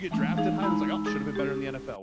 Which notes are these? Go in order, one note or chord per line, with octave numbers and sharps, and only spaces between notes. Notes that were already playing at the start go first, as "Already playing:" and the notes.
E3 G#3 A3 C#4 D4
D#4 G#4 F5
G#3 D#4 E4 A#5 B5 E6
G#3 G#4 D#6 A6
C#4 G4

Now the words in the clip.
get drafted high, and it's like, oh, should have been better in the NFL